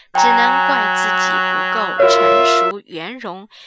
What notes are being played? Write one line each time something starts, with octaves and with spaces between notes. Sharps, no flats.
F#3 G5 G#5 A#5
F4 F#4 A#4 C#5 E5